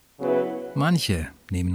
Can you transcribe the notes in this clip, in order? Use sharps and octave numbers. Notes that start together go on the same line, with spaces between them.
C#3 F#3 B3 E4 B4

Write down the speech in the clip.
Manche nehmen